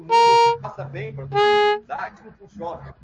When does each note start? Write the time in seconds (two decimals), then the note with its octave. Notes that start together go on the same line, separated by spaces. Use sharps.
0.12 A#4
1.35 G#4